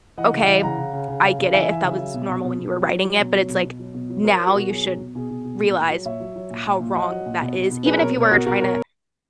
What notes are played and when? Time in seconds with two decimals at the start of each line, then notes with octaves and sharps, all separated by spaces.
0.18 E3 D#5 F#5
0.33 C#3
0.40 D#5 F#5
0.48 E3
0.63 C#3 F#5 A#5
0.78 C#3
0.93 C#3
1.08 C#3
1.23 C#3
1.39 C#3
1.53 E3 E5 G#5
1.68 E3
1.83 C#3
1.98 F#3
2.14 B2
2.29 B2
2.44 B2
2.59 B2
2.74 F#3
2.89 F#3
3.04 F#3
3.19 B2
3.34 F#3
3.49 B2
3.64 B2
3.79 F#3
3.94 B2
4.10 F#3
4.24 F#3 A#4 C#5
4.40 F#3
4.47 F#4 A#4
4.55 B2
4.70 F#3 G#4
4.85 B2
5.00 B2
5.15 B2 G#4
5.30 B2
5.44 B2
5.60 A#2
5.75 A#2
5.90 F#3
6.05 A#2 C#5 E5
6.20 F#3
6.36 F#3
6.50 A#2
6.66 A#2
6.80 A#2
6.95 F#3 D#5 F#5
7.10 F#3
7.26 A#2
7.41 B2
7.56 B2
7.71 B2
7.86 F#3 G#4 B4
7.97 B2 A#4 C#5
8.16 B2 A#4 C#5
8.31 B2 F#4 A#4
8.46 B2 F#4 A#4
8.61 B2 A#4 C#5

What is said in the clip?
okay, I get it if that was normal when you were writing it, but it's like now you should realize how wrong that is. Even if you were trying to